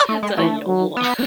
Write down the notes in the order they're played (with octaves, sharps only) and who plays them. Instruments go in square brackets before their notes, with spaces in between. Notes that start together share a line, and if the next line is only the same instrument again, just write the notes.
[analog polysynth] A3
G#3
[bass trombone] E3 [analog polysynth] A3
[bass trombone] F#3
[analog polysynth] B3